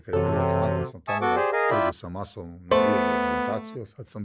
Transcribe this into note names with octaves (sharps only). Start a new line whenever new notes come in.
F#2 C3 E3 F#4 A4 C#5
E5 G#5 A5 C#6 D#6 E6
B3 F#4 A4 C#6 D6
G4 G#4 C5 D5
G#4 A#4 D#5 F5
E4 F4 D5 E5 G5 B5
A3 B3 C5